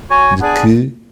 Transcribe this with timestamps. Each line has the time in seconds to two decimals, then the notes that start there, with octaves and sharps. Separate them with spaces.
0.10 F#4 C#5 G#5
0.40 B3 D4 G#4 D5 G#5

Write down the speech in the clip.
de que